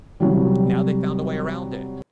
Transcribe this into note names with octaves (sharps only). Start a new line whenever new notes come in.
C3 F#3 G3